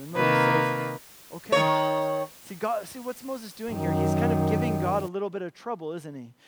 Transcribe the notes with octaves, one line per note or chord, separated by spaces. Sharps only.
C3 D#3 A#3 B4
D#3 C#5
F#2 D#3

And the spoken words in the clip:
And Moses says, Okay. See, God, see, what's Moses doing here? He's kind of giving God a little bit of trouble, isn't he?